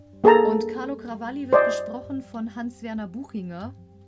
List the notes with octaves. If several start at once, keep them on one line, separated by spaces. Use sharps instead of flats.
A#3 G#4 A4 A5 A#5
C5 D5 D#5